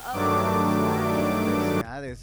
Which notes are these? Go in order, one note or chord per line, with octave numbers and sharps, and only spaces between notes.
G2 D#3 F#3 A3 D4 D6